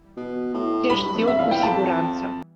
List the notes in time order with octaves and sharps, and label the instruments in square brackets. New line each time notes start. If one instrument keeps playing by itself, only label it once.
[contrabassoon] B2
A2
[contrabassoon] G2 [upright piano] B5
[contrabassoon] G2
F2
[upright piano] E5
[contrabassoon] E2 [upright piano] F5
[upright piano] G5
[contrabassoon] F2 [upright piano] A5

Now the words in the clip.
Ce știu cu siguranță